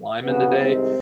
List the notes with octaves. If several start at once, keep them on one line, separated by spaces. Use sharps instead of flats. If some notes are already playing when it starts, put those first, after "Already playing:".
D2 C#3 F#3 B3
C2 C3 D#3 G#3 C4